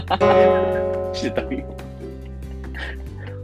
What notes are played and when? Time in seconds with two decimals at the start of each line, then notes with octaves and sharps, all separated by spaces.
0.21 F#3 G#3